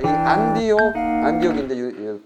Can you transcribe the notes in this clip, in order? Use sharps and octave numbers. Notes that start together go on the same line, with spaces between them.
E3 D4 G5
A#3 G6
A#3 D#4 F5 F#5